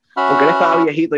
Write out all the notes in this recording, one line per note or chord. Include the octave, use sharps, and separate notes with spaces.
C#4 F#4 E5 F#5 B5 F6